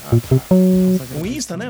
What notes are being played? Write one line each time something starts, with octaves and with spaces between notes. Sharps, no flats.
A#2
C3
F#3